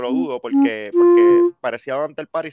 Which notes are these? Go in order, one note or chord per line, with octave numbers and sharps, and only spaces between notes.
C4
C#4
F4